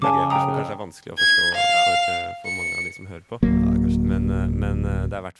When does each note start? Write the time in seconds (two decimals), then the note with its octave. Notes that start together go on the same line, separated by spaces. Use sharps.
0.02 C#3 G#5 A5 D6
0.30 G5 A#5 D#6
1.18 G#6
1.55 F5
2.46 C#7
3.43 D1 C2 F#3 A#3